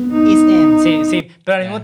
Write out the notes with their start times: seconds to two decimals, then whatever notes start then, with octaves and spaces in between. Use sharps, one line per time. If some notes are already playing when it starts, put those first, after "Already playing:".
Already playing: B3
0.12 D#4